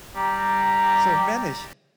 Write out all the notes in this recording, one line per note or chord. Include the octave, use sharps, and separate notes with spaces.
G3 A#5